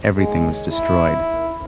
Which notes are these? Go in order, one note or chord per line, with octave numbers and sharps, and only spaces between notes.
G#3
E4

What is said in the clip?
everything was destroyed,